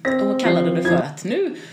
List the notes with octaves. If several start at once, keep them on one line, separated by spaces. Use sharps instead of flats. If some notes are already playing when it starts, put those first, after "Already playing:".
C4 A#6
F3 C7
F3 G#6